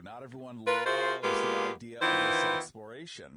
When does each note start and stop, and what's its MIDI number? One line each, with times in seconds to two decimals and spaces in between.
0.67 0.84 65
0.67 0.84 70
0.67 0.84 71
0.86 1.15 65
0.86 1.15 66
0.86 1.15 68
0.86 1.15 70
0.86 1.15 72
1.23 1.71 56
1.23 1.71 58
1.23 1.71 59
1.23 1.71 65
1.23 1.71 67
1.23 1.71 71
2.02 2.61 51
2.02 2.61 52
2.02 2.61 59
2.02 2.61 64
2.02 2.61 65
2.02 2.61 72